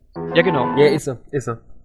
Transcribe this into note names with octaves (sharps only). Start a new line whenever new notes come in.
E2
B3 C5
E2 A5
B3 B5
A5
G3